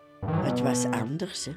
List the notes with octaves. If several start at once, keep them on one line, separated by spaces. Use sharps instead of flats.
G2
D#3
E3
F#3
B2